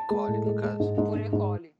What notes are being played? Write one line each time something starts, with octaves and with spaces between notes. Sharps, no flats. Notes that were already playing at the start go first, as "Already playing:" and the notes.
Already playing: A5
G#3
A2
G#3
G#3
G#2
G#2
G#2
G#2